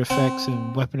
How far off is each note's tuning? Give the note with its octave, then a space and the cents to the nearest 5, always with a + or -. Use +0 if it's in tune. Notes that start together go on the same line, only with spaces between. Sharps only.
C4 +0 F#5 +45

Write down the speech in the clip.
effects and weapon